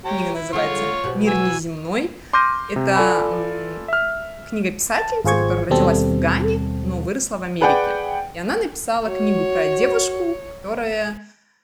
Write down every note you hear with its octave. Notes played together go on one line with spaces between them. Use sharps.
G4 C#5 A#5
E4
D3 F4 G#4 C#5 C#6
B2 E3 G3
G#5 E6
C6 D6 F6 G6 A#6 D#7
C3
F4 A4 D5 G#5 B5
E5 F6
A5
G#1 F4 G#4 C5 C#6 G#6
D#2 B2 G3 C4 A4
G#4 B4 D5 F#5 G5
F#4 C#5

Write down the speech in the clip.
Книга называется «Мир неземной». Это книга писательницы, которая родилась в Гане, но выросла в Америке. И она написала книгу про девушку, которая